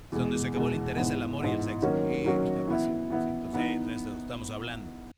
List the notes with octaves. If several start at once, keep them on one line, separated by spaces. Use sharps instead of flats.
E2 B2 G#3
E2 B2 G#3
G#2 E3 B3
G#2 E3 B3
D#3 F#3 A#3 C#4 F#4
D#3 F#3 A#3 C#4 F#4
E3 B3 E4
E3 B3 E4
E3 B3 D#4